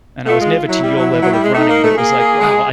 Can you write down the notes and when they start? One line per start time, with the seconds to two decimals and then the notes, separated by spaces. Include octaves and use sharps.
0.26 A3 F4
0.41 G#3
0.69 F#3 E4
0.83 G3
0.97 F#3
1.12 E3
1.23 F#3
1.33 G3
1.44 G#3
1.54 A3 D#4
1.69 A#3
1.84 A3
1.98 A#3 G#4
2.19 A#3
2.41 G#3